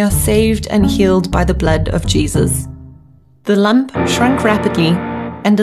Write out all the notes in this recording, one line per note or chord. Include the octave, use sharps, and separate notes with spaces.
F#1 D#2 D3
E1 E2 A3 C#4
C2
F1 G2
F1 G2
D#2 C3
E1 F2 A#3 D4 A#4